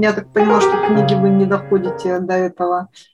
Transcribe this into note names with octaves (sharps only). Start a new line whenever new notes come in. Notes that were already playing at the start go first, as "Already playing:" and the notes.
Already playing: C3
G#4
A#4
G4
G#4
G#4
C#3 G3
A#4